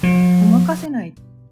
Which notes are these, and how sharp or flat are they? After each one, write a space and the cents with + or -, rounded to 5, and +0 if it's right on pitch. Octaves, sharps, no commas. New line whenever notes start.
F3 +45